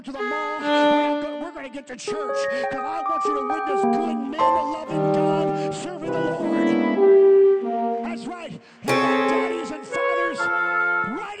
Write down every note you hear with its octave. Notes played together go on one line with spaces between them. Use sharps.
G#4
D4
G#4
C#5
A#6
G5
D#6
D6
G#4
G5
G4
A#3
C5 A5 C6
D#3 G3
C3 D#3 E3 G3 F4 B4
G#3 A#3 B3 C#4 D4 E4
G4
A#3
C4 C#4 G#4 A4
B4 C#5
F3 A4 F5